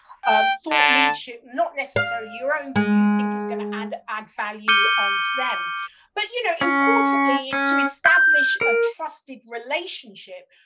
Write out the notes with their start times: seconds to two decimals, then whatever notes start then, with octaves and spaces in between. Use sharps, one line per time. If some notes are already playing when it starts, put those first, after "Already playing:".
0.25 G5
0.71 D3 A5
1.96 F5
2.76 G#3
4.68 D6 F6 G6 C#7 D#7 G7
6.61 C#4
7.53 C#4
8.06 G6
8.61 A#4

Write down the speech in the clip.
um, thought leadership, not necessarily your own, that you think is going to add add value um, to them. But you know, importantly, to establish a trusted relationship,